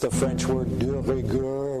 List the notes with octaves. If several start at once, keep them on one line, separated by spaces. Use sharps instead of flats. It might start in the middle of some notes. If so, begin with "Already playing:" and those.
D1 E3 F#3 B3